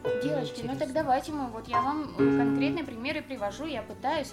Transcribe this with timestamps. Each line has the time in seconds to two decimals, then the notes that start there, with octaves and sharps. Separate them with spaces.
0.05 B4
1.73 C6
2.19 C#3